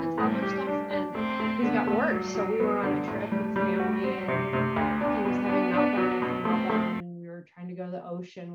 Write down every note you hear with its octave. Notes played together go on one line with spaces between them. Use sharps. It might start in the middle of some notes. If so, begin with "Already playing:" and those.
Already playing: E3
A2 G3
G4
D4
D4
A3 C4
A3
D3 B3
A3
F#3 G3
F#3
B3
D3
A2 A3
G3
G3 A3
F#4
G3 C4
C3
C3 A3
D2
B3 D4
B2
D4
D4
F#3
B2
A3 C4
A3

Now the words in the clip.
the toddler stuff. And he's got worse. So we were on a trip with family and he was having meltdown after meltdown and we were trying to go to the ocean